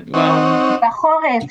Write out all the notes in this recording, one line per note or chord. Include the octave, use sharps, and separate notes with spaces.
C4 D#4 C#5 F#5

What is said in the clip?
וואו. בחורף,